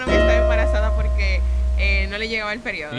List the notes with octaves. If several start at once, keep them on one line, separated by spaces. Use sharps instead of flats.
B1 F4 D#5 E5